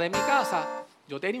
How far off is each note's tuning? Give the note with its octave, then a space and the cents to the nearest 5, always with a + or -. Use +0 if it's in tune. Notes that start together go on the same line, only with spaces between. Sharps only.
A#3 -15 D4 +0 C5 +5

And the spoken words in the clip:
de mi casa, yo tenía